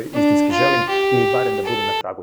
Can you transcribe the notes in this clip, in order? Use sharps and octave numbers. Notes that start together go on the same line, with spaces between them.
D4
F4
G4
A4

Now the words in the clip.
istinski želim ili barem da budem na tragu